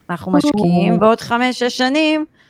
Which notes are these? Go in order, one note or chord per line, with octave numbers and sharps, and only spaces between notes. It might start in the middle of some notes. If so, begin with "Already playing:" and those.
D4
D4
G#3
F3